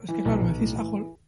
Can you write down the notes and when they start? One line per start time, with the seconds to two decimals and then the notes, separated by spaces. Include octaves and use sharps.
0.09 E3
0.25 B1
0.42 B1
0.59 A2
0.76 E3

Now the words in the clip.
Es que claro, me decís Hajol,